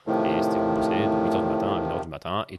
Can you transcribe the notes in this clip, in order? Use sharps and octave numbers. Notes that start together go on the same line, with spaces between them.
A2 C3 D#3 F3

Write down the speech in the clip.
Et c'était, on bossait de 8 heures du matin à 1 heure du matin et